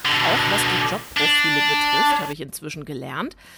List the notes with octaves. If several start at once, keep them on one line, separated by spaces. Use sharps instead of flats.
B2 D3
D4